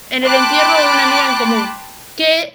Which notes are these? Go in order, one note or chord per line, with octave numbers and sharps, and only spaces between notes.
G5 A5 B5 C6 D6 F#6